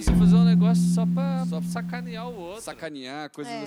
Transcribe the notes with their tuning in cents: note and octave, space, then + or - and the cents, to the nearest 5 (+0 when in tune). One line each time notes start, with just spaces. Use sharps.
F3 +0 B3 +0